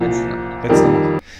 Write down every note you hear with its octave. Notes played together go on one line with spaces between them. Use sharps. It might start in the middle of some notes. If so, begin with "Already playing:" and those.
Already playing: C2 A#2 F3
F2 D#3 G3 A#4